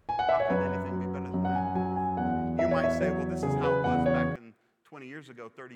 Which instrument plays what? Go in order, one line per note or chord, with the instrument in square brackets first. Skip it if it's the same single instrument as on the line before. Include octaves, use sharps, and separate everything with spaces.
[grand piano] G#5
F#5
E5
C#5
F#2 B4
F#3
F#2
F#5
G#5
F#3 G#5
G#5
E2 F#5
E2 E5
C#5
E5
F#3 C#5
C#3 G#4
B4
E2 F#5
C#5